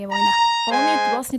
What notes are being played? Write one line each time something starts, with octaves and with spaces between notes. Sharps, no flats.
A#5
G#3 C5 G#5